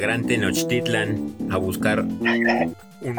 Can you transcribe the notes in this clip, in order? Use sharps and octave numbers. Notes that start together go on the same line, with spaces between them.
F2
B1
E3
D2
D1
F1
A#2
E2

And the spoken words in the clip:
gran Tenochtitlan, a buscar un